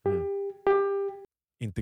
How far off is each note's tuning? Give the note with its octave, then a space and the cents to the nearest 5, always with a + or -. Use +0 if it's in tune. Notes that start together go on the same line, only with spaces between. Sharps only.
G4 +25
G4 +20